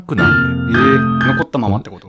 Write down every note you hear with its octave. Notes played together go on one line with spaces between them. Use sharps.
F2 C3 F3 A#3 F6 A6
C3 F3 A3 D#6 G6
G6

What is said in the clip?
くなん。ねん。ええ残ったままってこと？